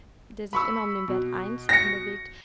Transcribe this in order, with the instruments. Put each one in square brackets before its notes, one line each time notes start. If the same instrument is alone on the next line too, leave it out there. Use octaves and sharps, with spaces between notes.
[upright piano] B5 C#6 E6
B2
[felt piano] A#6 C#7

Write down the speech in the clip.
der sich immer um den Wert 1 herum bewegt,